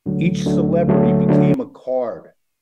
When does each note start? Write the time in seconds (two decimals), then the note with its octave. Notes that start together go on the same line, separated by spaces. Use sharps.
0.06 D2 D3 F#3 A3
0.46 D2 D3 F#3 A3
0.88 D2 D3 F#3 A3
1.29 D3 F#3 A3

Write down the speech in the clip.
Each celebrity became a card.